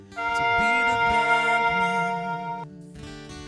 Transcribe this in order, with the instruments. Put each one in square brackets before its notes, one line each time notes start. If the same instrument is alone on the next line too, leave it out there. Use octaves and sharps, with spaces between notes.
[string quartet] A#4 [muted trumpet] F5